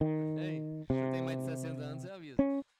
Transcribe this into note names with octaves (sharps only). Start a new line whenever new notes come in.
D#3
C3
C#4